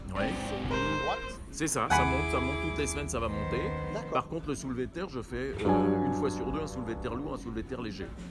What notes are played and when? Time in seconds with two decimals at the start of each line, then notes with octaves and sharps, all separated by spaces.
0.16 G#2 C4 G4 D5
0.71 A#4 C5
1.90 D#2 E4 G#4 F#5 G#5 B5 D6
3.25 D#3 B3 C5
5.65 G2 F#3 D4 G#5